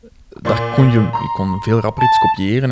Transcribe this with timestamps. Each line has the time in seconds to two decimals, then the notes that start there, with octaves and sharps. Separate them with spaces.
0.45 A#2 D5 C6
1.13 A#5 C6
1.98 A5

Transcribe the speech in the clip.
daar kon je, je kon veel rapper iets kopiëren.